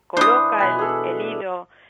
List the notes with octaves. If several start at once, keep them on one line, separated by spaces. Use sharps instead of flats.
E3 D4 B4 C5 D#6
B2 B4 G#5
G#4 A4